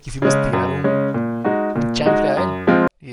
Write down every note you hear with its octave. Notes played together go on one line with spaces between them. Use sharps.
C#3 G#3 C#4
F#2
C#3 G#3 C#4
A#2
G#3 D#4 F#4
A#2
G#3 D#4 F#4
F#2
F3 G#3 C4 F4